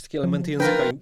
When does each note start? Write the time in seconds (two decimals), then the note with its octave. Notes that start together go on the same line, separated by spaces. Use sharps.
0.23 F3
0.60 D4 F4 A#4 B4 G5 A#6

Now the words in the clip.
takie elementy języka in,